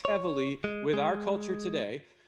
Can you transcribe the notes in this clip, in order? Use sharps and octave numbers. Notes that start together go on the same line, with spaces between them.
C#5
G#3
G#3